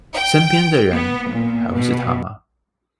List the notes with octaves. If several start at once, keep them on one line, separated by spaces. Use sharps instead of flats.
G5
B3
A#2
B2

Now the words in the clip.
身边的人还会是他吗？